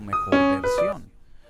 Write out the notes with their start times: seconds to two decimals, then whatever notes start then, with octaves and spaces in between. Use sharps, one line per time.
0.13 D#6
0.32 C#4
0.64 B4
0.78 D5